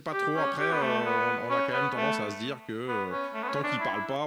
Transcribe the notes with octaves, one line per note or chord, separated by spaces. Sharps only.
G4
C#4
G4
B3
A3
B3
C#4
B3
A3
B3
C#4
A3
B3
C#4
D4
E4
E4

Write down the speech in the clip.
pas trop. Après euh, on, on a quand même tendance à se dire que euh, tant qu'il parle pas